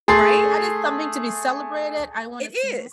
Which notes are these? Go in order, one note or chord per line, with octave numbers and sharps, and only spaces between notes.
A3 G#4 A4 C6 A6 C7